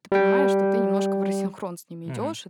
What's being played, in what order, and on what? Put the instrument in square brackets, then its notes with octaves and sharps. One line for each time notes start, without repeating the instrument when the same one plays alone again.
[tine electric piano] G3 G5